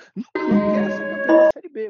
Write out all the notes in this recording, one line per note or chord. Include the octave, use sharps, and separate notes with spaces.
D#4 F#4
G#3
C#5
E4 D#5 B5